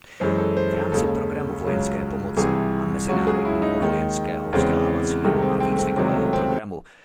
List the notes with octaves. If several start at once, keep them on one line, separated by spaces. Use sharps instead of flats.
F#2 E3 G#3 C5
A4
C5
A4
D#2 C#3 G#3 A4
C#2 C#3 F#3
C2 C3 E3 G#4
C#2 C#3 F#3 F#4
G#4
E4
D#4
D#2 D#3 G#3
E2 C#3 E3 G#3 C4
C2 C3 D#3 G#3 A3
C4
C4
A3
C4
C#2 C3 D#3 F#3 C4
A3
C4